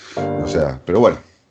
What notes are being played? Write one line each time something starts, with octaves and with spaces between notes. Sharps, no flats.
G1 G2 D3 G3 A#3 F5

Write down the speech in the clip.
O sea, pero bueno,